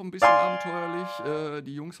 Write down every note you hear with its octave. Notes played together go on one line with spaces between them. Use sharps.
D5 F5 G#5 C6